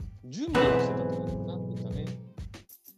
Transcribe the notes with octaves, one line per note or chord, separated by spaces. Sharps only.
B1 G#2 E3 C4 B4 F#5